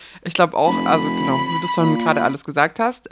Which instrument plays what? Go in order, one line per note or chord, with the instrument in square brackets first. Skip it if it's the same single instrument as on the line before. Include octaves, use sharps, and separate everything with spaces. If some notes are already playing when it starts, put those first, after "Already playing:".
[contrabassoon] F1 [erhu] B5
[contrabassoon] A#2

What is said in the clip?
ich glaube auch, also genau, wie du es schon gerade alles gesagt hast.